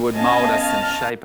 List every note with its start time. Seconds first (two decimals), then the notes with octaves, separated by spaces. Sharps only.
0.14 B3 C#4 D#5 F5 G#5 A5
0.61 A5 F6